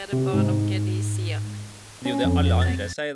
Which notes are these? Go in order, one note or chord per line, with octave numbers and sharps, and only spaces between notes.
C3
G#2
C#4
F2
A6